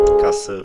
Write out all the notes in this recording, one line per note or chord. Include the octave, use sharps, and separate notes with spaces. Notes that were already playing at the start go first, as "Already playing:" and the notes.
Already playing: D2 G#4